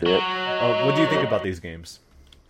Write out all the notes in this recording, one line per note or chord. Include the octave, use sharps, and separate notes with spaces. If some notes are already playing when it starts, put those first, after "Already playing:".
F#3
D#5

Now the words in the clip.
see it. Uh, what do you think about these games?